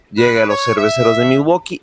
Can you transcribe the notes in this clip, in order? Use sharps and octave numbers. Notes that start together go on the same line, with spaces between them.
B4
C#5
E5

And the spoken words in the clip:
llegue a los cerveceros de Milwaukee.